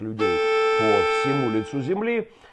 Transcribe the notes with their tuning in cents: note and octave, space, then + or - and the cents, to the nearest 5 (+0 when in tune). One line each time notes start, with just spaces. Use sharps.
A4 +0 G5 +10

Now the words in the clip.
людей по всему лицу земли.